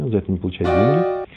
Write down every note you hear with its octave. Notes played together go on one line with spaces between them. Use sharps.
F4 F#4 D5 D#5 G5